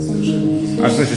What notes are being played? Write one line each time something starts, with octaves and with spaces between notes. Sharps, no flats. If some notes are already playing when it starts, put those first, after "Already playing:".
Already playing: D#2
G#3
D#3
G#2
G#2
A#3